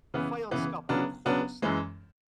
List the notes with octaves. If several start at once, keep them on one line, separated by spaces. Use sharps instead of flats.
C#3 E3 B3
C#3 E3 B3
C#3 F#3 B3 D4
C#3 F#3 B3 D4
F#2 E3 G#3